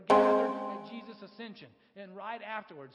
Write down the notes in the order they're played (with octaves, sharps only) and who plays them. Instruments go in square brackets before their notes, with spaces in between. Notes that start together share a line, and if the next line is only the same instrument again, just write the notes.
[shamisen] G#3 C4 C#4